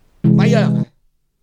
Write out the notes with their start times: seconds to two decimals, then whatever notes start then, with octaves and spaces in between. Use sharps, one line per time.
0.24 C3 E3 G#3